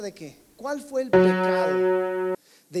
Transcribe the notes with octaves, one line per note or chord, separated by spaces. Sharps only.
F#3